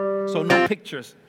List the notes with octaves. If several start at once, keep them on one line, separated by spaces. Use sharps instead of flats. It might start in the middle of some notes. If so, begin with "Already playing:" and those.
Already playing: G3
C4 F4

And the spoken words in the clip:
So, no pictures.